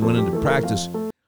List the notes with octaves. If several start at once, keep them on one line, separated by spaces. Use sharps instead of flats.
F2 A4
G4
E3 A3 A4
A#4
F2 F5
A3